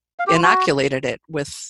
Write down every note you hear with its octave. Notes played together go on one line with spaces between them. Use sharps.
F5
G4
F4
F#4